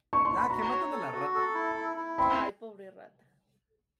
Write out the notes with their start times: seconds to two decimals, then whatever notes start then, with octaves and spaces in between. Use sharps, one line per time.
0.13 C#6
0.25 C6
0.37 B5
0.50 F#4 A#5
0.71 C#5
0.92 A4
1.13 F#4
1.34 A4
1.55 E4
1.76 E4
1.97 E4
2.18 C4 B5